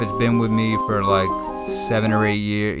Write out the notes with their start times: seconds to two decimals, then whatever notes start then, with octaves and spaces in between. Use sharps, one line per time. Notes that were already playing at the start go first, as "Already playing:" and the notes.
Already playing: G3 C4 D#4 C#6
0.12 G3
0.28 A#5
0.32 G3 C6
0.52 D#4
0.71 C4 C6
0.90 G3
0.97 C#6
1.10 G3
1.23 C6
1.29 D#4
1.43 A#5
1.48 C4 G#5
1.68 G3
1.87 G3
2.07 D#4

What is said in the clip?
It's been with me for like seven or eight years.